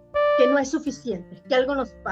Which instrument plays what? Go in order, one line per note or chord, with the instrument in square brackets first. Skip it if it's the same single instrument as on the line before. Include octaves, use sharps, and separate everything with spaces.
[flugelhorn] D5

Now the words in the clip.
que no es suficiente, que algo nos,